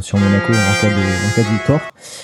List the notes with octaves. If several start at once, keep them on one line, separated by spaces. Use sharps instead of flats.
F3 G#4 F5
G5
G#4
F#4 E5